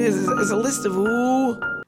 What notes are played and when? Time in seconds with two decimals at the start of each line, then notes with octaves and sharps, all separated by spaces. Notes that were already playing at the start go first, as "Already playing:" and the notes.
Already playing: D3 G#3 B3 D4
0.28 D#6
0.37 F6
1.06 F6
1.62 F6